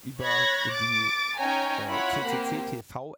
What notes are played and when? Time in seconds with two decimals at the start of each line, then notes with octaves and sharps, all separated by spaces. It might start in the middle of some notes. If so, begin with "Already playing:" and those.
0.21 C#5 B5 F#6 G#6 A#6
0.72 D6 A6 D7
1.38 C#4 D#4 C#5 G5 G#5 A#5
1.89 E4 F4 C#5 F#5 B5
2.26 A#3 C4 G4